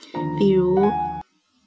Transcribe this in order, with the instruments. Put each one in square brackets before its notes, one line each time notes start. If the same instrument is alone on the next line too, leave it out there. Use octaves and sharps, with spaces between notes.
[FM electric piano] D#2 D3 F3 [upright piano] A#5
[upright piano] F#5
G#5